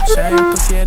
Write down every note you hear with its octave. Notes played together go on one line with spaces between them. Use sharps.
G5
A4
D5
F5
F4